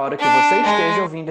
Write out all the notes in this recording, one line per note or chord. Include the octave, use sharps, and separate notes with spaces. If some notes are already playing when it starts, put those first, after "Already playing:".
D4
G#3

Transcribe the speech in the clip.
hora que você esteja ouvindo